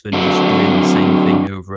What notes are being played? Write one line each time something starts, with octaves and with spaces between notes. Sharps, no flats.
D3 F#3 C4 D4